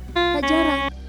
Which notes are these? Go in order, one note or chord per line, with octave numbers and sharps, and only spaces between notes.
F4
C#4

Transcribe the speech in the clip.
tak jarang